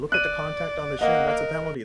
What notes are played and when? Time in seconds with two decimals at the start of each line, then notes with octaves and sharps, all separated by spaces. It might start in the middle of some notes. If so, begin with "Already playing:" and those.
0.12 D5 F#6 D#7
1.01 A#3 D#5 F#5
1.32 A#4